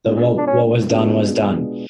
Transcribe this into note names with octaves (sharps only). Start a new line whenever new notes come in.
B2 G#3 B3 D4 F4
D4
C#4
B2 G#3 B3 D4 F4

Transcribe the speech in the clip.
The what what was done was done.